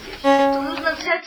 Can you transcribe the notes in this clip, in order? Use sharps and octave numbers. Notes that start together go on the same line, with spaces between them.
C#4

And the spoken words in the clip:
вещь, что нужно взять